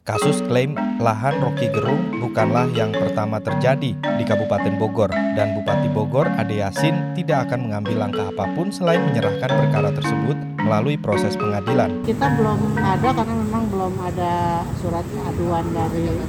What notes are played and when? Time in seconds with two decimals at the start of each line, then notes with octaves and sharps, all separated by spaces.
0.15 G#4
0.22 F#3 B3 D4 A4
0.76 G#3 B3 D4
1.31 D3 F#3 C#4 B4
1.57 C#5
1.74 G#4
1.85 G#3 B3 D4 A4
2.13 E4
2.39 E3 B3 D4 F#4
2.57 G#4
2.75 A4
2.94 F#3 C#4 C#5
3.48 D3 F#3 B3
4.03 G#3 B3 D4 D5
4.31 D5
4.58 F#3 C#4
5.12 G#3 C#4 E5
5.39 E5
5.68 D3 F#3 B3 D5
6.22 F#3 A3 C#4
6.76 D3 A3 C#4 C#5
7.30 F#3 C#4
7.85 F#3 B3 D4 B4
8.13 A4
8.40 F#3 C#4
8.87 A4
8.94 D3 F#3 A3 C#4 B4
9.22 B4
9.49 D3 G#3 B3 D4 C#5
9.76 G#4
10.04 D3 A3 C#4 E4
10.59 E3 G#3 D4
11.12 F#3 A3 D4 F#4
11.40 G#4
11.67 F#3 B3 D4 A4
12.22 D3 A3 C#4
12.76 D3 A3 D4
13.04 E4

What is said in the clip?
Kasus klaim lahan Rocky Gerung bukanlah yang pertama terjadi. Di Kabupaten Bogor dan Bupati Bogor Ade Yasin tidak akan mengambil langkah apa pun selain menyerahkan perkara tersebut melalui proses pengadilan. Kita belum ada karena memang belum ada surat aduan dari